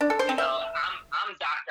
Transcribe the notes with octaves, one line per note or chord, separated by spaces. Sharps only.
D4
A4
C5
C4
E5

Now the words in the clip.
You know, I'm I'm doctor.